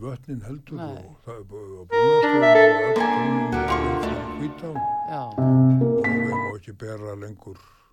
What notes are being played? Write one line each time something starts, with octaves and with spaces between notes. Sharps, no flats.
A#4
D4
E5
A4
D3 A#3 D4 G#5
D2 F#4 G4 A#4
D3 F4 C#6
A3 D4
G#5
C3
A#3
B6
B5